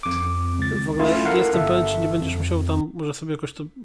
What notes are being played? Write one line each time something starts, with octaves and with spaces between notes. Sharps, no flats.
F2 D6
C#2 A6
A3 C#4 E4 F4
A4 A#4 F5 F#5
G1 A4 E5
F2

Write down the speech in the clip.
W ogóle nie jestem pewien, czy nie będziesz musiał tam, może sobie jakoś to